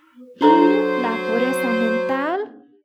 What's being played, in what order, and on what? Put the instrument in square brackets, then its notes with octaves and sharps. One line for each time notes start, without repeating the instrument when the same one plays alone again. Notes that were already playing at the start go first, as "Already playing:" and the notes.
[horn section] F#3 C5 [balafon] D4 A4 A#5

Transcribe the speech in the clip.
y la pureza mental,